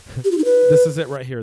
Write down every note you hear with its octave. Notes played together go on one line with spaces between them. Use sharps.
G4
F4
D#4
B4